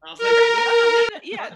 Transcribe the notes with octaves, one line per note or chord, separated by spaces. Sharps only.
A#4
A#4